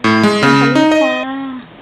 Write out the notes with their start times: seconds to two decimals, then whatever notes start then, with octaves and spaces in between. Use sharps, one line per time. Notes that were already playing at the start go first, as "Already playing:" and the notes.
0.04 A2
0.23 G#3
0.43 C#3
0.75 D#4
0.92 D#5